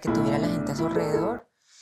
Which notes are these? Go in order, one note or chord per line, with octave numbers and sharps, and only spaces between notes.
B1 A2 A3 E4
D4
E4
A4 D5
E4 A4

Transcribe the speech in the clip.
que tuviera la gente a su alrededor.